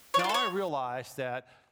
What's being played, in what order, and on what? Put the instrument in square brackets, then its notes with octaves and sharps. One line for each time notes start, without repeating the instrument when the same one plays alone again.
[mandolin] C#5
D4
F4
A4
C#5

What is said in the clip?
Now, I realize that,